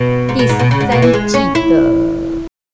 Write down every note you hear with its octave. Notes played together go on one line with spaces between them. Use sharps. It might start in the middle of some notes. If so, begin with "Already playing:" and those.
Already playing: B2
G#2
B2
G#2
B2
C#3
G#2
B2
E3
G#3
C#4
E4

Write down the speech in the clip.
第三季的